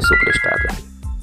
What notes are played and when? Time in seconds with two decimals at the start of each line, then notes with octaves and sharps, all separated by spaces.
0.04 F6
0.13 B6
0.21 C7
0.30 G#6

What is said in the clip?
सुपरस्टार रहे।